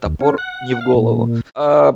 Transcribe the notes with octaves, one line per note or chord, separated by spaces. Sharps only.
D#2
C#4
F#5
F5
A#2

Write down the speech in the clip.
топор не в голову. Э,